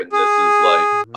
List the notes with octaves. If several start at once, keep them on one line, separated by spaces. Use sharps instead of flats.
G#4